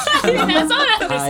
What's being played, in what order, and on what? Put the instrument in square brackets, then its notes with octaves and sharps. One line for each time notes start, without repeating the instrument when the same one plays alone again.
[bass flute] F4
F#3
D4
D#4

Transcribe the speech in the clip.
そうなんですか。